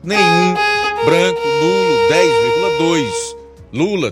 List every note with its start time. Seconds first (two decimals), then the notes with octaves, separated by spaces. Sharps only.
0.14 G#4
0.56 G#4
0.97 A#4
1.38 A#4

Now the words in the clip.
nenhum, branco, nulo 10,2%, Lula